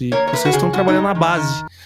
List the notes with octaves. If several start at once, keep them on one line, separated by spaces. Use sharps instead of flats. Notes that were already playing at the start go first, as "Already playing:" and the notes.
A#3 C#5
C#5
E3 B4
F#4
C#3 G#4
G#3 F#4
D#4
G#3
D#3
D#3